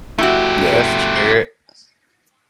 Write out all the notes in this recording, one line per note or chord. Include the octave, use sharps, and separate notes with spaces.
A3 E4 F#4 G4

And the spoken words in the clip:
Yeah. Jeff Jarrett.